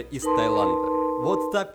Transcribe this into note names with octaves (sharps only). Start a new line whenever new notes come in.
D#4 A#4 B4 A5 C6